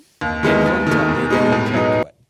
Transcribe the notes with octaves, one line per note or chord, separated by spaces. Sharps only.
D#2
D#3 G#3 B3 E4
D#2
D#3 A3
E2
B2 G#3 D#4
A2
F#3 B3 D#4